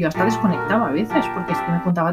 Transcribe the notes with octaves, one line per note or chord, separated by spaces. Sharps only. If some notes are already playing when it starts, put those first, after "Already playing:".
A#2 G3 A3
F#4 A#4
D3
D4 F4 G4 A#4
C4 D4 G4 E5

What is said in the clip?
yo hasta desconectaba a veces, porque es que me contaba